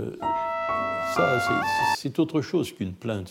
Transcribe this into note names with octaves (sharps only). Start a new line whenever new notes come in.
E5 A#5
C#6
F5 D6
C#6
A5
A#5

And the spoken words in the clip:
Ça, c'est autre chose qu'une plainte.